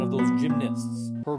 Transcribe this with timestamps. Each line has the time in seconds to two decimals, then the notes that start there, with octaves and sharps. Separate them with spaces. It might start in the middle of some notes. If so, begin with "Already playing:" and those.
Already playing: A#2 F#3
0.19 B3
0.50 A#2